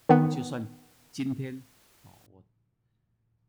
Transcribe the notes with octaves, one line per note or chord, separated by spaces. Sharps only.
D#3 B3